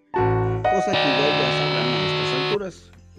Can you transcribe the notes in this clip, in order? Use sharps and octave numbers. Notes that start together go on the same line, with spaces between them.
A1 F#4 A5
D#5 F#5
F#4 D5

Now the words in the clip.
cosa que igual ya sabrán a estas alturas.